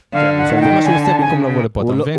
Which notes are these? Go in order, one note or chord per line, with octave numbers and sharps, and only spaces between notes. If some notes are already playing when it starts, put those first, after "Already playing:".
D3 F5
F#5
D#3
F#5
G5
D3 G#5
A5
C#3 G#5